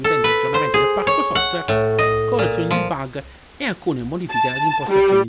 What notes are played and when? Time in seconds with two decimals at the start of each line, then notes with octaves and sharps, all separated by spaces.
0.04 A4
0.24 B4
0.54 C5
0.74 G#4
1.07 C#5
1.35 F#5
1.68 A2
1.99 D#5
2.39 A#2
2.71 F3
4.30 A5
4.88 G3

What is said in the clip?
utenti aggiornamenti del parco software, correzioni di bug e alcune modifiche alle impostazioni